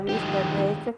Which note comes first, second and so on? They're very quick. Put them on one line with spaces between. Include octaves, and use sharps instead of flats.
G4 F3 G#3 D#3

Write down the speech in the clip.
vista. De hecho,